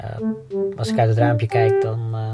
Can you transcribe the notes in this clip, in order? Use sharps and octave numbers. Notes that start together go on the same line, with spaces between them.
A3
G3
A3
D4
G4